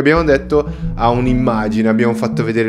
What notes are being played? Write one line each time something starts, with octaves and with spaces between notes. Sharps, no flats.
B1
E3
D1
A3
D#3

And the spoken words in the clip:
abbiamo detto ha un'immagine, abbiamo fatto vedere